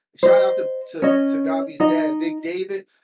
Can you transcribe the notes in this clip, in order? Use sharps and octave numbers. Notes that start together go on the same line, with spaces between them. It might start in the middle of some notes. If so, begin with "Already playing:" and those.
C5 D#5
C#4 C#5 D#5
D#4 D#5